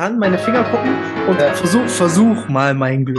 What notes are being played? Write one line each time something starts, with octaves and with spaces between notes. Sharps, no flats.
G#2 D#3 F#3 C#5
D#5
E5
G#2 D#3 F#3 E5
D#5
G#4
F#2 E3 F#4
F#2 E3 A4
C5
G#2 F#3 C#5
C5
G#2 F#3 D#4
C4
G#2 F#3 C#4